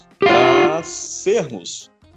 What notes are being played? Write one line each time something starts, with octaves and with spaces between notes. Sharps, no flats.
F4 G4 F5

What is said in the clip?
para sermos,